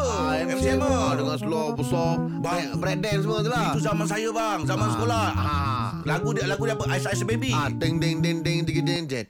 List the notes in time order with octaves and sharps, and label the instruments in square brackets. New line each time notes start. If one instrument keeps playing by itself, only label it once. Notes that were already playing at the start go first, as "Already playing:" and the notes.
Already playing: [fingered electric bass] E2
[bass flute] C4
[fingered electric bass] E2
F2
F2
B2
[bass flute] G#3
A3
A#3
[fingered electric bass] C3 [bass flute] B3
[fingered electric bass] C#3
D#3
E3
[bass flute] C#4
[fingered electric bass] E3
[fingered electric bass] D#3 [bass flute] D4
[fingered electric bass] D#3 [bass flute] G4
[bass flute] F4
[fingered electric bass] D#3
[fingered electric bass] E3 [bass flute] D4
[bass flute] C#4
[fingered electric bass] D#3
[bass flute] D4
[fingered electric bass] E3 [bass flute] D#4
[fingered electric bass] C3
A#2
A2
G2
F#2
F2
A2
A#2
E3
[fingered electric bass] D#3 [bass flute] A4
[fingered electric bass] D3 [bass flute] G#4
[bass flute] G4
[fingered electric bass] C#3 [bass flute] A4
[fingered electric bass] C#3 [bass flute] G#4
[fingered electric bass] B2
C3
[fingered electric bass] B2 [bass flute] F4
[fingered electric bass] A#2 [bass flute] D#4
[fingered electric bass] B2 [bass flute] D4
[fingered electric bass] A#2
C3
E3
D#3
E3
D#3
C#3
[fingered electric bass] D3 [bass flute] C#4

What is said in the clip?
Ah, MC MC Hammer. Hammer. Ah, Dengan slow besar. Bang. break, break dance semua tu lah. Itu zaman saya bang. Zaman Ah. sekolah. Ah. Lagu dia lagu dia apa? Ice Ice Baby. Ah, ding ding ding ding ding ding ding.